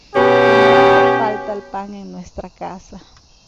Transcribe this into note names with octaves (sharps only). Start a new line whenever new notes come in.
B2 B3 C#4 G4